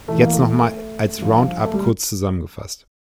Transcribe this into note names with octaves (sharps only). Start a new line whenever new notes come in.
E2 E3 A3
A#3
A3
G2 F3
A3
G3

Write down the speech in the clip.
Jetzt nochmal als Roundup kurz zusammengefasst.